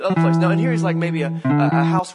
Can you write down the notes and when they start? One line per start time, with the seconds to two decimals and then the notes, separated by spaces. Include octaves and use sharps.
0.10 F#3
0.16 E3
1.45 C3
1.50 D3
1.72 E3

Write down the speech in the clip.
the other place. Now, and here he's like maybe a, a, a house